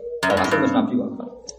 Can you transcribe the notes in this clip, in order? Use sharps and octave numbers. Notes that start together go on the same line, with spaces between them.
F#2
A2
G2
A2
G2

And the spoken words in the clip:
Walhasil terus Nabi wafat.